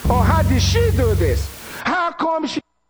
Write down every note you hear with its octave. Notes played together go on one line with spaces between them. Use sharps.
C#2 F#2